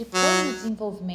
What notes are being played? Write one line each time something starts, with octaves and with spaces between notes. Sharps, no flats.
F#3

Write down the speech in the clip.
quando o desenvolvimento